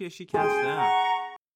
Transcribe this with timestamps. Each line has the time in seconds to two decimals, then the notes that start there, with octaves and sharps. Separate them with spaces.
0.34 G#4 G5 G#5 C6
0.76 F#5 A#5 C#6